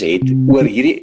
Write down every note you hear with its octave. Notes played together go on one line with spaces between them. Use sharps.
C3
D3